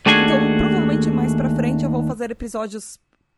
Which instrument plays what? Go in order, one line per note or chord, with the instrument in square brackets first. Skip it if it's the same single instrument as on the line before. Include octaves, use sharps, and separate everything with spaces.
[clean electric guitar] D#2 A3 D4 F#4 G#4 G#5